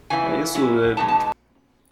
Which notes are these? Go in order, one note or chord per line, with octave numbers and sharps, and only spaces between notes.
C#3 E3 B3 E4 G#5
F#3 C#4 E4
B2 G#3 B3 D#4 A5
A5